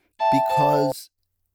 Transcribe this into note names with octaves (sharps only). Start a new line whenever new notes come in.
E5 G5 A5
C5 E5 A5
C5